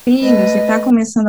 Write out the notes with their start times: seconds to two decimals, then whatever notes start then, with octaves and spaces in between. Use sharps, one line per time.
0.20 A3 B4 D#5